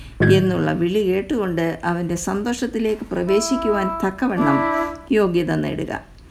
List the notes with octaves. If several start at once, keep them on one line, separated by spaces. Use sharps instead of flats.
A2 D#3 G#3 F#4 G6 G#6
E4
D4 E4